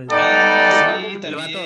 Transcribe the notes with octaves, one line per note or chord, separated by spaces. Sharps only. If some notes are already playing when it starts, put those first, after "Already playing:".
G3 B3 D#4 A4 D5